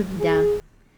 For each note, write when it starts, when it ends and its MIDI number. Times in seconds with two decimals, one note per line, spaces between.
0.20 0.54 68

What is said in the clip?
Ya.